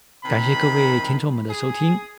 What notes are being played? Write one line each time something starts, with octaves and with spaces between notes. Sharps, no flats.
C3 D#3 B5
G#4